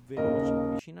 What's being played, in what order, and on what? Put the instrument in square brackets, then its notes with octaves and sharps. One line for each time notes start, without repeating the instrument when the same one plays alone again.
[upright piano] D#2 C#3 A#3 A#4 D#5